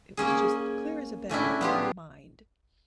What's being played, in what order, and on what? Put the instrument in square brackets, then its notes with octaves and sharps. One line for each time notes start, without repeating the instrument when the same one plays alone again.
[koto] A#3 C#4 G#4
A2 C#4 D4 E4
B3 F4 G4